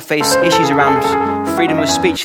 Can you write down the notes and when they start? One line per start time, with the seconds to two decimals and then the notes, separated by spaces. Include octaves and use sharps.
0.20 C#2 A4
0.31 C5
0.41 E3 C5
0.52 A4
0.63 C#3 G#4
0.71 A4
0.79 G#4
0.83 C#2 A4
0.96 G#4
1.04 F#2 A4
1.12 G#4
1.21 A4
1.26 G#3 G#4
1.46 E3 E4
1.57 F#4
1.67 F#2 D#5
1.78 E5
1.89 E2 G#5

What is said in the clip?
face issues around freedom of speech